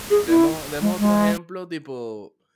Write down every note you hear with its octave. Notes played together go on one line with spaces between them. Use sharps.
G#4
E4
G#3
G#3